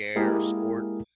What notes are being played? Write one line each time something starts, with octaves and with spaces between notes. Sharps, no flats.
G#3 A#3 E4 G4 G#4 A#4